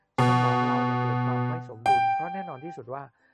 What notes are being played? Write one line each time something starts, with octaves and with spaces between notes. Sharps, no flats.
B2
G5